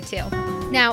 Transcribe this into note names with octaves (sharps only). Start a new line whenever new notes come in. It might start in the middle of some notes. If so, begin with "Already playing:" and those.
B1
B1 G#2 C3 F#4
G2 E3